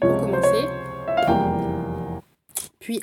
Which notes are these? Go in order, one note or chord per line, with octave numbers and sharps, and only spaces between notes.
C#2 C3 F3 G#3 C#5
C5
C#5
E5
F5
F1 E2 E3 G3 A#3 G5